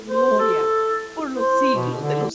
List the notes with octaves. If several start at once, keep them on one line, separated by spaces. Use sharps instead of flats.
C5
A4
C5
B2
D3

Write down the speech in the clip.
gloria por los siglos de los